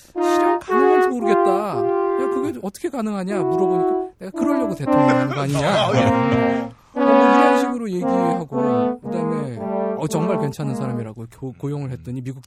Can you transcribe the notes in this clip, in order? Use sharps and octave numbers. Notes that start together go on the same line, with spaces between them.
D#4 F4
F#4 G#4
F4 G4
F4 G4
E4 F#4
D4 E4
C4 D4
A#3 C4
B3 C#4
A#3 C4
A3 B3
G#3 A#3
G3 A3
G3 A3
G#3 A#3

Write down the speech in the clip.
실현 가능한지 모르겠다. 야, 그게 어떻게 가능하냐 물어보니까 내가 그러려고 대통령 하는 거 아니냐. 어, 뭐 이런 식으로 얘기하고, 그 다음에, 어, 정말 괜찮은 사람이라고 고, 고용을 했더니 미국